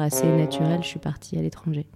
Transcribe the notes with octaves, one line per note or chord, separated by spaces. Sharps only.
C3
C#3